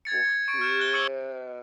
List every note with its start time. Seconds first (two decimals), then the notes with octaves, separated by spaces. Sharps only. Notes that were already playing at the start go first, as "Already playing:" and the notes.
0.05 G#6 A6 C#7
0.48 C#6 C#7 D7
0.61 F6 G6 E7
0.79 F#6 G#6 G7
0.93 C#6 D6 E6 C#7 F#7 G7